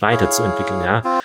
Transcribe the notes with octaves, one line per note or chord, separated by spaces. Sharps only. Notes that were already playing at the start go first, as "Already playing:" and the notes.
E4 G#4 C#5 F5
C4 F4